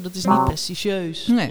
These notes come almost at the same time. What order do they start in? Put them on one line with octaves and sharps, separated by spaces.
C4 F#3 C3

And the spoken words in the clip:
Dat is niet prestigieus Nee.